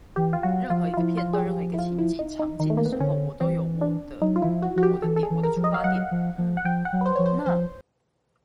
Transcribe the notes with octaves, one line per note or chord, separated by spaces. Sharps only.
E3 G4
F4
F#3 F#4
F3 F4
F4
F3 E4
F4
G#4
G4
E4
F4
E4
D#4
D#4
D#3 D#4
A3
A#3
B3
C4
D3 C#4
E3 C4
D4
F#3 D#4
F4
E3 E4
F3
F#4
F3 F#4
G4
E3 A4
A4
G#4
E3
A#4
F3
D#5
F5
F#3 F#5
F3
F3
F#5
F3 G5
F#5
F#3
B4
C5
F3 C#5
C5
F3 C5